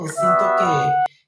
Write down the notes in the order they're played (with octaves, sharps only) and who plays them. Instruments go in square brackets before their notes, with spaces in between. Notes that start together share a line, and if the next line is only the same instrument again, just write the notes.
[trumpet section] G3 B3 F#4 E5
F#5